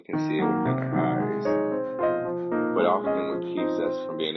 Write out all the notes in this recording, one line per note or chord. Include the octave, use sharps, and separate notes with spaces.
D#3
F#3 A#3
C3
D#3 F#3
G#3
D#4 G#4 C#5
C4
F4 C5 D#5
F3
A#3 D#4 A#4
G#3
C#4 G#4 D#5
F3
C4 D#4
C4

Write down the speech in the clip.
can see it within our eyes. But often what keeps us from being